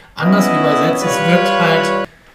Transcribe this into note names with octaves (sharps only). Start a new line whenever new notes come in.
B3 C#4 E4 D#5
G3 F4 B4 C#5